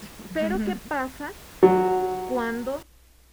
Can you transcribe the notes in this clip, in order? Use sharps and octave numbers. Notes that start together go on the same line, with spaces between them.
F#3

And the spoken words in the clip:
Pero ¿qué pasa cuando